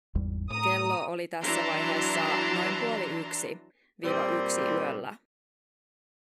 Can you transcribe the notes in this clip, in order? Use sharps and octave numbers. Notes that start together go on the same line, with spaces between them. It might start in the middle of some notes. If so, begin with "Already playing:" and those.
G#1 E2 G3
A2 A#5 D#6
E3 F#3 D4 A5 A#5 C6
A#2 G3 C4